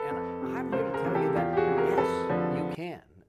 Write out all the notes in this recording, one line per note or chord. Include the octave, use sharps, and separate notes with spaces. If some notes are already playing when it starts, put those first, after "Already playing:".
Already playing: A4 B4
F2
C3 F3
C#2 A#4 C5
G#4 A#4
C3 E3
G4 A4
E2 F4 G4
G4
F#4 G#4
C3 E3
G#4 A#4
F2 A4 B4
D3 F3